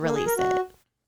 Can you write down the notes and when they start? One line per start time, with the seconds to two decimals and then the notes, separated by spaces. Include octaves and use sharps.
0.03 A#3
0.15 G#4
0.26 A#4
0.38 F#4